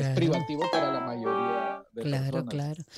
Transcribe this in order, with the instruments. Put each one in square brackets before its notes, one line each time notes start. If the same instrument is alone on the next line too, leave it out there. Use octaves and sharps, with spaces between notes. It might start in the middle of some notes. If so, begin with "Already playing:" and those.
[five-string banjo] A4
C5 A#5
[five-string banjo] F#3 G5 G#5 [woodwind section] E4
[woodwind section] G3 C#4 G4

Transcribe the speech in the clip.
privativo para la mayoría de claro, Claro, claro.